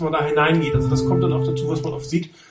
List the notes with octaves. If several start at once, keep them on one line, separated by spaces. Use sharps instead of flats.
A4
C3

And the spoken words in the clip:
man da hineingeht. Also das kommt dann auch dazu, was man oft sieht,